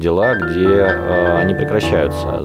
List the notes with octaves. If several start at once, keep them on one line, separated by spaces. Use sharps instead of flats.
A6
G6
F3 F6
E2 E6
A6
F3 G6
F3 A6
G6
D3 A6
D3
E2
D3